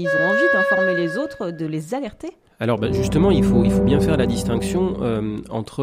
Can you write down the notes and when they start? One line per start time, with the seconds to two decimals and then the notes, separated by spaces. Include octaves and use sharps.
0.04 C#5
2.77 A#1 F#2 G3 B3